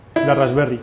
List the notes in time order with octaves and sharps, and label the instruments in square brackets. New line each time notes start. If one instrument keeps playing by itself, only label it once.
[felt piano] E4